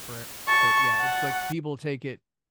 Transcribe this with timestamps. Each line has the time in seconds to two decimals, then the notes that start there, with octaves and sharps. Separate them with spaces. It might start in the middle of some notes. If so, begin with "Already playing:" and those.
0.48 A5 C#6
1.02 F#5